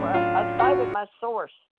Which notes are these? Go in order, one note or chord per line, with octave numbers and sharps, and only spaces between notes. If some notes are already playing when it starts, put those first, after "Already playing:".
Already playing: A2 F#3 A3 C#4 D4
F4
F#4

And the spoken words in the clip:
I, I cited my source,